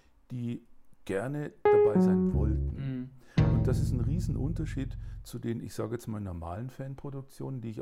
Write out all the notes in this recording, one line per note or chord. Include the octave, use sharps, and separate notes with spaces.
G#4
F#3
C#2
F1 C#2 A2 D#3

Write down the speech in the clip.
die gerne dabei sein wollten. Mhm. Und das ist ein Riesenunterschied zu den, ich sage jetzt mal, normalen Fanproduktionen, die ich